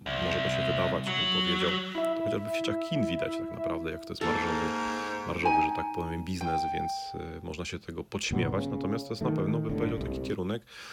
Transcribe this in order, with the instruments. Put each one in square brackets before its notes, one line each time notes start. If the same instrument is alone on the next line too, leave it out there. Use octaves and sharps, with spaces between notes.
[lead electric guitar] C2
F#3
[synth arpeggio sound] E4 E5
[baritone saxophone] G#2 [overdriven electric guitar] A#3 [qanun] A4
[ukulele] D#4 G#5
G5
[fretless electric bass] G1 A#2 B3
C#3
D#3 A3
G1 A2 D3
C2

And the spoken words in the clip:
może to się wydawać, bym powiedział, to chociażby w sieciach kin widać tak naprawdę, jak to jest marżowy, marżowy, że tak powiem, biznes, więc y, można się tego podśmiewać, natomiast to jest na pewno, bym powiedział, taki kierunek